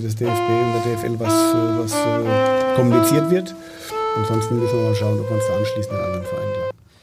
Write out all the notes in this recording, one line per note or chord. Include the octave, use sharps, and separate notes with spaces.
F4
E4
D4
C4
E4
A4
B4
C5
D5
C5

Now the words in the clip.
des DFB und der DFL was, äh, was äh, kommuniziert wird. Ansonsten müssen wir mal schauen, ob wir uns da anschließen in einen anderen Verein, klar.